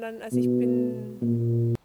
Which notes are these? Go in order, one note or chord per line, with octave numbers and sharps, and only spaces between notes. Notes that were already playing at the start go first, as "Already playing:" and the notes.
B2
A#2